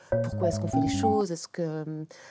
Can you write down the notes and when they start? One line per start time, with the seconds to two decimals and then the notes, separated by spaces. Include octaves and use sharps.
0.12 A#2 C#5
0.32 G#2
0.43 E5
0.53 G#2
0.73 A#2 C#4
0.86 G#2
0.93 G2
1.03 G5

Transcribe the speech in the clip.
pourquoi est-ce qu'on fait les choses, est-ce que,